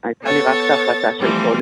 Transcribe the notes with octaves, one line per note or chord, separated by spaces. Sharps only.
B3 A4 C#5 A6
E3 F3 G3 A3 C4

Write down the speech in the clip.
הייתה לי רק את ההחלטה של כל